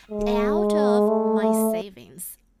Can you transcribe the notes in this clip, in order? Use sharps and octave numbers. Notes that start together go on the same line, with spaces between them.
G#3
A3
A3